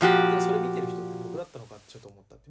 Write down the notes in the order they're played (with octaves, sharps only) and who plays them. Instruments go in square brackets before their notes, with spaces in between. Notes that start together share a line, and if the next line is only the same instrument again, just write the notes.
[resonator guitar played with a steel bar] A#2 F3 F#4 G4